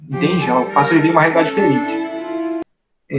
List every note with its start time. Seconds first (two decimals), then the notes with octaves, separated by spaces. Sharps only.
0.13 F3 G4
0.41 G3 A4
0.71 A#4
1.00 A4
1.29 C#4 A4
1.58 D4
1.87 E4
2.15 E4 F4